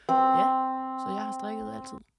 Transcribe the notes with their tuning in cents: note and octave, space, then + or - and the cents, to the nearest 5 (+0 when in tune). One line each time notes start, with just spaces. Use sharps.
C4 +0